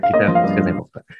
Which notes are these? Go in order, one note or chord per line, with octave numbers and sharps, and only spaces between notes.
F5
A#3 D#5
F3
F5
G2